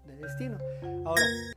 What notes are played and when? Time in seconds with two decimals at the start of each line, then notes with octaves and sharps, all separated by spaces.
0.23 C#3 G6
0.60 C5
0.82 F2 F4 F#5
1.17 A#3 A#4 B4 G#6 A#6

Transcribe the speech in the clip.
de destino. Ahora,